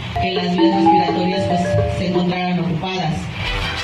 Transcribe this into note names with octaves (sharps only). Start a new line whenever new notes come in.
F5
G#4
E4
G5
G#5
G#4
D5
F5
D5
G#4
F4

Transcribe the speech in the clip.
que las vías respiratorias pues se encontraran ocupadas.